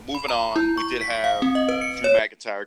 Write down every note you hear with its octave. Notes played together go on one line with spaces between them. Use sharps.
B5
A#5
E4
C#6
B6
F5
C4
D#5
B4
C#7
C#5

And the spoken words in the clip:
moving on, we did have Drew McIntyre